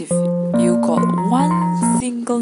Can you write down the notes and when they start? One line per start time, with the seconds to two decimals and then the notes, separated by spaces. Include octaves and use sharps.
0.11 F3 C5
0.54 A#3 D5
0.97 F3 C6
1.18 A#5
1.39 F3 A#5
1.51 C6
1.61 A#5
1.82 A#3 A#5